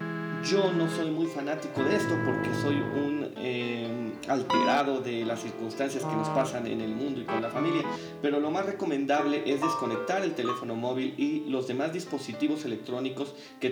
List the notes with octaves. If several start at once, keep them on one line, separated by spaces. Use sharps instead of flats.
E3 G#3
G#1 A#2 E4
B3 C5 B5
D#3
G3 G4 G#4 B4 C#5 E5
E5
D3 D4 C#6
G#3 B3 B4
E4 G#4 D5
E5 A#5 C6 D6
B4
C#6 D#6